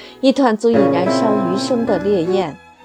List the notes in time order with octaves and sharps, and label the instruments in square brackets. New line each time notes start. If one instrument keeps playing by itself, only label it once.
[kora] A#2 C#3 G#4 [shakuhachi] C#4
[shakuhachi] C4 [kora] E4
[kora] D4
[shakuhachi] F#4